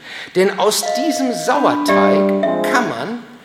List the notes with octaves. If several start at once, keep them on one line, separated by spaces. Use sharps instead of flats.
D#5 F5
D4 B5
G3 G4 D5 E5
F3 G#3 C4 E5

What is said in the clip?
Denn aus diesem Sauerteig kann man,